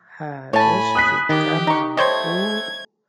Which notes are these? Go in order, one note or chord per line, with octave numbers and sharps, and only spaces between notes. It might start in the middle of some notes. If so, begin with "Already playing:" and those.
A2 C#5 G#5 A5 B5
D#6 F#6 B6
D#3 G4
D#4 A#5 C#6
G3 A3 C5 C#5 D#5 G#6